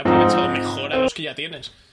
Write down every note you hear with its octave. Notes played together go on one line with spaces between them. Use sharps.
G#2 F3 C4 D#4
C4